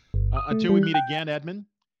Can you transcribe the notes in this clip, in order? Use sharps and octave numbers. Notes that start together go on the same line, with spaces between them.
G1
D#6
A3
G3
F#6
G5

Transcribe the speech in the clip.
uh, until we meet again, Edmond,